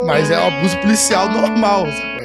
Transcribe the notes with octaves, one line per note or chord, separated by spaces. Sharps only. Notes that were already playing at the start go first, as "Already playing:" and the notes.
Already playing: B3
G#3
C#4
A3 D4
C#4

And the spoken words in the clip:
Mas é um abuso policial normal, sacou?